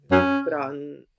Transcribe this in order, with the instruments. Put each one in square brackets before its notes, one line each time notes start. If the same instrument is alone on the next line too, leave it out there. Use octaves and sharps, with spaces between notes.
[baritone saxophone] F#2 [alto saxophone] C#4